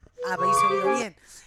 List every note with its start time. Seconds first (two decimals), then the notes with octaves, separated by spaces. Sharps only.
0.17 B4
0.37 C#3 C#6
0.57 G#4 D6
0.70 G4 C5
0.86 C#4 G#5